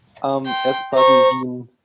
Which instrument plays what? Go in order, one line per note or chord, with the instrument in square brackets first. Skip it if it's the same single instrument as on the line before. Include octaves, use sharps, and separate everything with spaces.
[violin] G5 C6
[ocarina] C5 [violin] A#5 C#6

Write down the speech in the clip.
Ähm, er ist quasi wie ein,